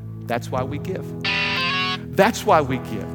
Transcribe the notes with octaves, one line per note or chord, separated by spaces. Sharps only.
G3 B3
F4 C5
F#4 C#5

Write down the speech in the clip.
that's why we give. That's why we give.